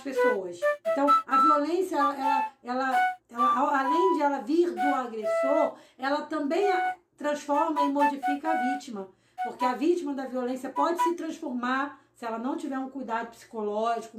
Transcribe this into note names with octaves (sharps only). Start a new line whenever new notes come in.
B4
D5
E5
E6
E6
D6
A5
F#5
D6
B5
F#5
E5
F#5
A5
B5
A5
F#5
F#5
F#5
B5
B5
B5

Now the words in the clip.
pessoas. Então, a violência, ela, ela, ela, ela, além de ela vir do agressor, ela também transforma e modifica a vítima. Porque a vítima da violência pode se transformar, se ela não tiver um cuidado psicológico,